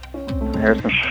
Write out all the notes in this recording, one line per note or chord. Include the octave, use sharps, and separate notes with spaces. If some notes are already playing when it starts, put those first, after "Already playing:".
C#4
C4
A3
G#3 C4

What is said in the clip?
Harrison.